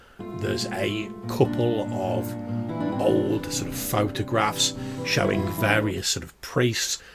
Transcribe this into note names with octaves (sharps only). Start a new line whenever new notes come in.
A3 F4
A#2
A3
A3
A3
A#2
A#2 D4
A#2
A#2
A#2
A#2
A#2
E3 E4
D4
E3 C4
D4
C3
E3
C3
A#3
C3
C3
E3
C3
C3
E3
G2
E4
F4
E3
A3 E4
D4
F4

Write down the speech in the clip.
There's a couple of old sort of photographs showing various sort of priests.